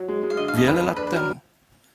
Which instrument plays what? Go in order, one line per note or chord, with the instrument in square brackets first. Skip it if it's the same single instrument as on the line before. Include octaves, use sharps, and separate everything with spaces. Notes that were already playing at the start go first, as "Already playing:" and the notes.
Already playing: [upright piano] F#3
G#3
G#3
[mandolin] F5
[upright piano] D3 [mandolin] D#5
[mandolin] F5
[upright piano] D#2 [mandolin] D#5
[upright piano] F2 [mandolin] B4
[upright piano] F2
[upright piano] D4 [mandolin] B4
[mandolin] B4
[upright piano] F#3 [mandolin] A#4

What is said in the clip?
wiele lat temu